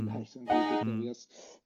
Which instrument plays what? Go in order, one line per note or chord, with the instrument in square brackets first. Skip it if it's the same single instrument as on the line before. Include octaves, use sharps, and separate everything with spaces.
[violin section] D#4 G#4 D#5 [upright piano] F#5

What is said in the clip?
vielleicht irgendwie deklarierst, mhm.